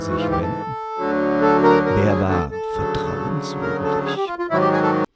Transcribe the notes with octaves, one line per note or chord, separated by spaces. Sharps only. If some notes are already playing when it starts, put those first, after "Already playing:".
Already playing: G#2 E3
F#4
F4
G4
A4
D2 D3 F#3
A4
A#4
A#4
G#4
A4
A4
D2 C#3 F#3
A#4
A4
G#4
G4
F4
F4
G#2 D#3 F#3 E4
G4
G#4
A4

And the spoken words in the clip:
sich wenden? Wer war vertrauenswürdig?